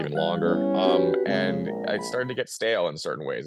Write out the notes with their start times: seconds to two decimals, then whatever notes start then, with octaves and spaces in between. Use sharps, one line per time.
0.15 F3 G3 F5 F#6
0.45 B3 C#4 E4
0.85 C4 D4 F#4 G4 B4
1.27 C#3 G#3 C4 G#4
1.67 A#1 A#4
1.99 B5